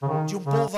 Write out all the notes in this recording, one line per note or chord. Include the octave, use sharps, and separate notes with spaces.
C#3
D#3
C#3